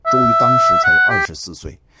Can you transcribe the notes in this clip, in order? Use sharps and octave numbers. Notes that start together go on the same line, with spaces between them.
E5
F#5
G4